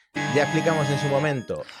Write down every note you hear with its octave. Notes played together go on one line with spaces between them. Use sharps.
G2 D3 D#4 G#5 G#6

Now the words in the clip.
Ya explicamos en su momento.